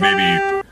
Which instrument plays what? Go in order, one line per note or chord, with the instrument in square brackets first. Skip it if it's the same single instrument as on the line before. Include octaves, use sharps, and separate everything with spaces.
[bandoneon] G4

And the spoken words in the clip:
maybe